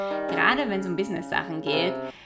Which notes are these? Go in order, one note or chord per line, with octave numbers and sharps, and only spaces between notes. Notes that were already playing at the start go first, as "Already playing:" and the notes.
Already playing: G3
D#3
C#3
C#3
C3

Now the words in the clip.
Gerade wenn es um Business-Sachen geht,